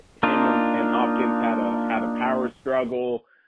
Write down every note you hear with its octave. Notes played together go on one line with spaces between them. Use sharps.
A#3 D4 D#4 F4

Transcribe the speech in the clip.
him and, and Hopkins had a, had a power struggle.